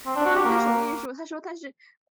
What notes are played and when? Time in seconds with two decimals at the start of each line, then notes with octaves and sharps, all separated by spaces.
0.06 C4
0.16 D4
0.25 F#4
0.35 G4
0.45 A#3